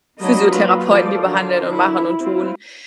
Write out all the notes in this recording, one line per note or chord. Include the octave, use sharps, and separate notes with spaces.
F#3 A#3 D4 D#5 B5
F4 B4
F3 F4 A4 A#4 C5 D5
D3 F#3 D4 F4 A#4
E4
C4 E4 F4